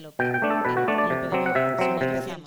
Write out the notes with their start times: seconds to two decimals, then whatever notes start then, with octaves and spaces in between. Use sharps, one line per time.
0.19 B2 G5
0.34 G5
0.42 A3 D4
0.50 A4
0.65 B2 B4
0.77 F#4
0.88 A3 D4 D5
0.98 D5
1.10 C3
1.32 F#3 C4
1.46 F#5
1.55 C3 E5
1.79 F#3 C4
2.01 C3